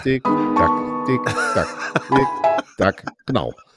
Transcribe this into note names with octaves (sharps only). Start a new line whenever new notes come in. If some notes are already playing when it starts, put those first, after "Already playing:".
D#3 G#3 B3 B5 D#6
A5 C#6
G#5 B5
E5 G#5